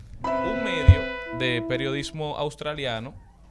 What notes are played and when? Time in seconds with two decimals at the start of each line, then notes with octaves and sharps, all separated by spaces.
0.24 C4 B4 E5 B5
1.28 E4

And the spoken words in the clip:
Un medio de periodismo australiano